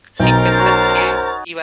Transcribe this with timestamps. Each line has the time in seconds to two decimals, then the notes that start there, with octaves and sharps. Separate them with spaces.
0.20 B1 C#4 D#4 A#4 C5 G5 A#5 A6
0.57 F#4 C#5 G#5